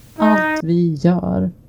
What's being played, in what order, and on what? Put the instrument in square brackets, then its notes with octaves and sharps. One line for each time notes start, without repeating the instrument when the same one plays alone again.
[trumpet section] D#4